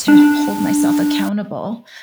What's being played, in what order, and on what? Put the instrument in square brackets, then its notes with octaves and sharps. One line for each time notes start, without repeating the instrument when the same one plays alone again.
[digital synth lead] D4